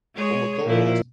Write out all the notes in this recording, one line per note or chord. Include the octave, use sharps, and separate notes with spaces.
G#3 G#4 C#5
A#2 F3 E4